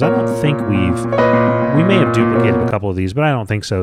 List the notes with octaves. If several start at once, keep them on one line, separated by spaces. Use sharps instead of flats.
A#2 A#4 C#5
A#2
A#2
A#2
A#2
A#2
A#2
A#2
C#5
A#2 B4 D#5
A#2
A#2
A#2
A#2
A#2
A#2
A#2
B2 A#4 C#5
B2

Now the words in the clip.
I don't think we've we may have duplicated a couple of these, but I don't think so.